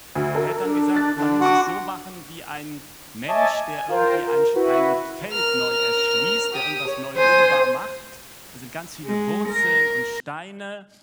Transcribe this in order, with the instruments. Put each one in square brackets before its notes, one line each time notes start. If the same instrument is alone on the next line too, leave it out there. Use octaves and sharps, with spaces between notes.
[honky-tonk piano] D2
A4 A#4
[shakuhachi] D4
[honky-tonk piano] F#6 A6
[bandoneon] D3 [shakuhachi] D4
[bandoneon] F#4 F#5 [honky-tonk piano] C6 D6
[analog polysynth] C#5 D#5 E5 G#5 A5 D6
G#5
F4 A#4 C5 G5
A#4
E4 F#4 B4
[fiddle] A#4 F6
G4 D#6
C#5
[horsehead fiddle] C5 [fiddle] G#5 D#6
[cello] G#3
A#4